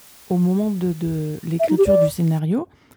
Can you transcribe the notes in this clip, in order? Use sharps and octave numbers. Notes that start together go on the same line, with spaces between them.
E5
D#4
G4
D5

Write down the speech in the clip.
au moment de, l'écriture du scénario,